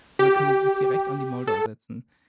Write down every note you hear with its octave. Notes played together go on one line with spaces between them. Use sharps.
G4
A4